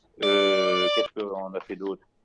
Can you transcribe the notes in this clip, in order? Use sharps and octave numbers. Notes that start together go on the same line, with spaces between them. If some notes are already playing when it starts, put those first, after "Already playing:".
D5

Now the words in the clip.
Qu'est-ce qu'on a fait d'autre?